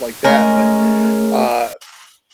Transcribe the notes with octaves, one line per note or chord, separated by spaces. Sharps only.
G#3 A3 C#4 A#4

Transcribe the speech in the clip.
like that. But uh,